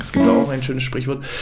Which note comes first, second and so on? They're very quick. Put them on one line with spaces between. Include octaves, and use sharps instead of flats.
C#4 E4 A#3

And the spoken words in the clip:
Es gibt auch ein schönes Sprichwort,